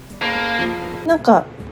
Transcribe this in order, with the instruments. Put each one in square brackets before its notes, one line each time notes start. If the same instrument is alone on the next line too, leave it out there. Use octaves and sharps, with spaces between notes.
[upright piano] F#1 [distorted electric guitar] A#3
[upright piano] F3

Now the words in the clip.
なんか